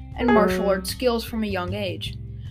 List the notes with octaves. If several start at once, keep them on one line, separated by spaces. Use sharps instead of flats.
A#4
G#4
F#3